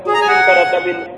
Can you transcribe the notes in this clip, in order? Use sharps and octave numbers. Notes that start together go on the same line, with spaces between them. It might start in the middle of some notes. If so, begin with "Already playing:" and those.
G#4
A#5
G#5
F#5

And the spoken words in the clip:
كنت سنكرت من